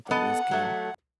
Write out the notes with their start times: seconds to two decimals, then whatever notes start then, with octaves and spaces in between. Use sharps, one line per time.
0.11 B3 A4 D#5 F#5
0.51 F#3 A3